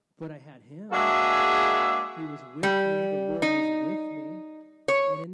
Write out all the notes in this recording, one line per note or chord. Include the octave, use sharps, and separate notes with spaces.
G#3 A#3 D4 F#4 G#4 E5
G3
D#4
C#5